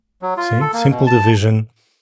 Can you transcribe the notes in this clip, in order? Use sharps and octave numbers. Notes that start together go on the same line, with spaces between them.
F#3
F4
A4
A#3
B2
A5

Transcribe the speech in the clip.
See, simple division